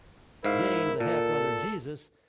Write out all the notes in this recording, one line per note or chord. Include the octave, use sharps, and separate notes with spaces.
G#2 E4 A#4 F5
A#2 A4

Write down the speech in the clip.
James, a half brother of Jesus,